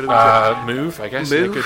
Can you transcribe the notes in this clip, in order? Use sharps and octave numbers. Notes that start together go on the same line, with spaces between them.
G5 G#5 C#6 E6
E5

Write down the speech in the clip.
do we say? uh, move, I guess. move, A